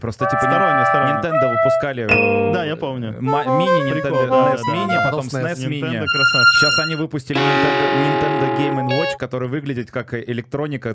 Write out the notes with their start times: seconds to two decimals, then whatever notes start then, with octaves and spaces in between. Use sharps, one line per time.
0.22 D5 E5 G5
1.31 E5
2.09 A#3 D#7 E7
3.27 A4
3.45 C4
3.66 C5
3.79 C#5
4.13 C5
4.30 C4
4.63 B5
4.75 F4
4.89 F5
6.05 F6
7.35 C#3 E4 F#4
8.91 C#5